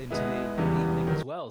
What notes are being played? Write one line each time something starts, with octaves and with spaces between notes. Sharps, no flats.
B2 G#3 B3 E4
E2 C#3 E3 G3 B3
D#3 F#3